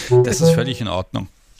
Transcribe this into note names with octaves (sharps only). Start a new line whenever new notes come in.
B2
E3